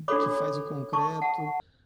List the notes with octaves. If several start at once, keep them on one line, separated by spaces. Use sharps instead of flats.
D4 F#4 A4 C#5 B5 D6
A5 C#6
F#5 A5